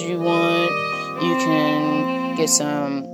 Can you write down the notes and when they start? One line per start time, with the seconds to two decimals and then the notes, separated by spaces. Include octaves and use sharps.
0.23 D#5
1.16 C4
1.81 C4